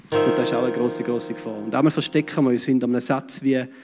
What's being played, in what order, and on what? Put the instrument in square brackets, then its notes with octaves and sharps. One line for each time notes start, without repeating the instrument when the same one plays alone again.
[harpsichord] D#3 F3 E5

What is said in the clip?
Und das ist auch eine große, große Gefahr. Und einmal verstecken wir uns hinter einem Satz wie,